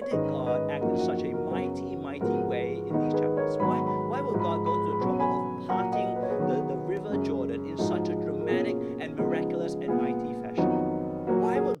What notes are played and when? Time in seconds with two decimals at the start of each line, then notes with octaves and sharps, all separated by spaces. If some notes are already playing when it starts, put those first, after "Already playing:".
0.01 C#5
0.11 G#2 D#3 G#3 C#4 B4 D#5
0.46 B4 D#5
0.81 F#2 F3 A#3 D#4 F#4 A#4
0.99 F#4
1.16 F#4
1.33 F#4 A#4
1.51 F#2 C#3 F#3 B3
2.21 G#2 F3 G#3 B3 F#4 A#4
2.90 D#3 G#3 B3 D#4
3.13 G#4 B4
3.37 A#4 C#5
3.60 G#2 D#3 F#3 B3 B5
3.87 B5
4.13 B5
4.29 G#2 F3 G#3
4.39 B5
4.66 B5
4.93 B5
5.00 B2 F#3 C#4
5.20 G#5 B5
5.69 A#2 F#3 A#3 F#5 A#5
5.92 D#5 F#5
6.16 B4
6.23 C#5
6.30 G#4 B4
6.39 D#3 F#3 B3
7.09 F#2 C#3 G#3
7.79 G#2 F3 G#3 D#4 F#4
8.41 A#4
8.48 B2 A#3 C#4 F4 G#4
9.18 C#3 F3 G#3 B3 D#4
9.88 A#2 G#3 B3 F4 G#4
10.58 F2 D#3 F#3 B3 D#4 F4
11.27 A#2 F#3 A#3 F#4
11.55 G#4